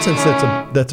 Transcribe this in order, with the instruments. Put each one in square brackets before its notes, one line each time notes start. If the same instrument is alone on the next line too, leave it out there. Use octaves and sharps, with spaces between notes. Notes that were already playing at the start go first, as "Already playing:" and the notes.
Already playing: [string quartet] D#3 F#3 A3 E4
[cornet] C#4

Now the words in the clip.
sense, that's a that's